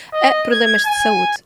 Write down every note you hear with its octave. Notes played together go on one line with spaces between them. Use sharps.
D#5
G#6
G#5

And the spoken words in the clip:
a problemas de saúde.